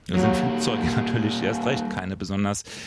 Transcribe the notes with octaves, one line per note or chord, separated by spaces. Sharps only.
F#3 G3 A#3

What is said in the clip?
Da sind Flugzeuge natürlich erst recht keine besonders